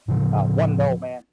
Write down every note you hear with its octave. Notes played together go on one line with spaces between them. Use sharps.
A2 C#3 F3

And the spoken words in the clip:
uh, one and zero, man.